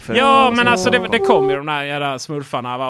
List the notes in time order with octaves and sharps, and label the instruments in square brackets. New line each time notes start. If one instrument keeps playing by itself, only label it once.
[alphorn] A#3
F#3
G4